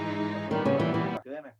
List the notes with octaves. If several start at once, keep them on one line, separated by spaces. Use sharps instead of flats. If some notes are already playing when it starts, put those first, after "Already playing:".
Already playing: G#2 E3 G#3 D#4
A#2 D#3 G3 B3
C#3
E3
E3